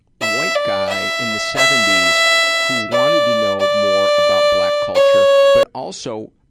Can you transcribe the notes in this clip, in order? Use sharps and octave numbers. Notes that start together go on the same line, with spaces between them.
E5
D5
E5
E5
D5
D5
C#5